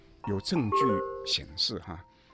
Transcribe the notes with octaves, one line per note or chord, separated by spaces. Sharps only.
A#5
A5
G4
A#4
C5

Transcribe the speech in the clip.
有证据显示哈，